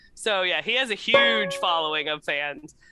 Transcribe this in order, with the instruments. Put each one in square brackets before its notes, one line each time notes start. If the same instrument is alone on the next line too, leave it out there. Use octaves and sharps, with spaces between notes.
[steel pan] C#5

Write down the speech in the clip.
So yeah, he has a huge following of fans.